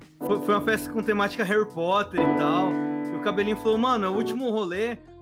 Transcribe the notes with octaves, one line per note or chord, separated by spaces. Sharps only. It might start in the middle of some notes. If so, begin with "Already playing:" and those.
D3 B3 E4 B4
D3 B3 E4 B4
B2 A3 F#4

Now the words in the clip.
foi, foi uma festa com temática Harry Potter e tal. E o cabelinho falou, mano, é o último rolê